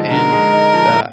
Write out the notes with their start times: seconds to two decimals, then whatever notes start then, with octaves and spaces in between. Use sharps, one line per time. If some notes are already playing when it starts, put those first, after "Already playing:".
Already playing: D3 F3 G#3 D#4
0.11 D3 A#4
0.32 G#3
0.53 D#4
0.74 F3